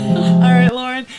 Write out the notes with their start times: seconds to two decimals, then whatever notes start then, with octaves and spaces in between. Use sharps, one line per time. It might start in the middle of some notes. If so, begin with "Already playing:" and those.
Already playing: C3 G#3 C4
0.09 F3